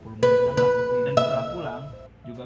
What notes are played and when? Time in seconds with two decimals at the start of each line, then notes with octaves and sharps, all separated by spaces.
0.23 B4
0.57 B4
1.17 E5